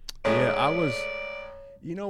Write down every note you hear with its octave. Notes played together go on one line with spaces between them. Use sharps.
A1 G#3 A3 C#5 D5